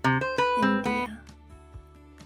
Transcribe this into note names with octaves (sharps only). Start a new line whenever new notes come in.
C3
C5
B4
C4
B3